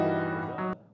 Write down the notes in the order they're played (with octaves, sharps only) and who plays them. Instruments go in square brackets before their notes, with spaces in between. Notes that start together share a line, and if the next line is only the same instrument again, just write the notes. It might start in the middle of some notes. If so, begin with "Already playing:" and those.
Already playing: [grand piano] G2 E3 G3 D#4 F#4
F#3